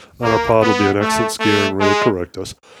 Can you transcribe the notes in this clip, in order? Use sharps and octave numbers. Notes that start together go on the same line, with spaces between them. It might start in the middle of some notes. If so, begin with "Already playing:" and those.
A#3
B3
A3
A3
G#3